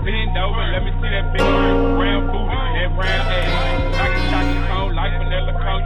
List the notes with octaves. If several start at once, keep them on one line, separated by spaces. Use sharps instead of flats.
G3 A#3 C#4
A#2 E5
F#2 F3 F4
F#4 C5
F#2 D#4
A#4